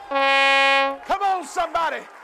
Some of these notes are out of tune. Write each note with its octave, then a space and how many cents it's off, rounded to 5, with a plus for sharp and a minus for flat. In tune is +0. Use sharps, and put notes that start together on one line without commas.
C#4 -25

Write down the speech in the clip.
Come on, somebody,